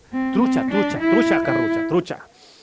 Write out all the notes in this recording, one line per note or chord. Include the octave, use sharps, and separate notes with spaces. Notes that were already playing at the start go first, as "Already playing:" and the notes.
C4
C4
D4
E4
E4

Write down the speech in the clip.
Trucha, trucha, trucha, carrucha, trucha.